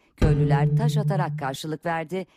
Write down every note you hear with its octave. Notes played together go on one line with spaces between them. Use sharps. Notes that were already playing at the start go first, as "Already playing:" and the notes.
D3 D#3